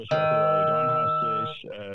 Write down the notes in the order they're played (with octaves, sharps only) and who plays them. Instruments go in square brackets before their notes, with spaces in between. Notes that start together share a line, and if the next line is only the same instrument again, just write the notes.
[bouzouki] D#3 [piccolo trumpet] E6